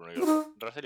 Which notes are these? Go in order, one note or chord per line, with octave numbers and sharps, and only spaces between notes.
C4
F#4
D#4